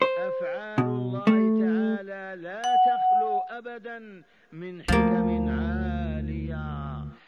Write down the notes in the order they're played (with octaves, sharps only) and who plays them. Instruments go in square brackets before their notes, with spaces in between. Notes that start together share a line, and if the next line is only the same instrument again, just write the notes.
[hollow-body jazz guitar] C5
B2
A3
[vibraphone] F#5
[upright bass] D2 [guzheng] F3 A#3